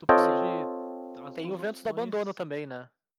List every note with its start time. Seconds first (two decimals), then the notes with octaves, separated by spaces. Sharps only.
0.09 C4 F4 A4 C#5 D#5 G5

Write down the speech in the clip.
tu pode. as Tem o Ventos do opções- Abandono também, né?